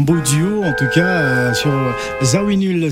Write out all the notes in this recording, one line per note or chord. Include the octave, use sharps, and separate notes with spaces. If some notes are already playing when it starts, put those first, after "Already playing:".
D#3 G#3
A4 B4 F#5 G5
C3 G#4 C5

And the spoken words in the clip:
beau duo en tout cas euh, sur Zawinul